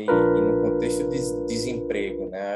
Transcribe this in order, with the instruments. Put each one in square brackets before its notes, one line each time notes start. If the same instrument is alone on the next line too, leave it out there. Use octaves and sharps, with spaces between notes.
[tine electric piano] A#1 D4 F4 A#4 B4